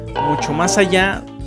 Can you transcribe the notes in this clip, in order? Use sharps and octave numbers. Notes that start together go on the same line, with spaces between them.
B4 A5 A#5
A#3 G5
D4 G4
F#4